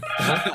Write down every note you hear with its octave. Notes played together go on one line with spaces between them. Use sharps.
D#5 F5 G5 G#5